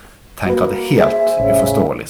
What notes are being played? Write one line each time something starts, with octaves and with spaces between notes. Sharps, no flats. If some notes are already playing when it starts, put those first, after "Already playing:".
A#3 F#4 B4
G#4 C5 E5
E1 A1 C#3